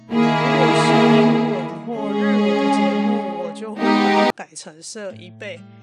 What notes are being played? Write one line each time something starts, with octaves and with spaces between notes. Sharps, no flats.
D#3 A#3 E4 G#4
G#3 C#4 G#4
G#3 B3 D#4 G4